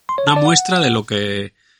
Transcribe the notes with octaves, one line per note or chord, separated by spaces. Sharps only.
C6
C#5
A5
D5
F#5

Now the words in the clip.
una muestra de lo que,